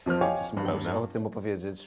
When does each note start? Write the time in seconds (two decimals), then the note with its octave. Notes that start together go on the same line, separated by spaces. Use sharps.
0.06 F2 F3 C4 F6
0.21 C#5 D#5 F5 G5 G#5 D6
0.57 G2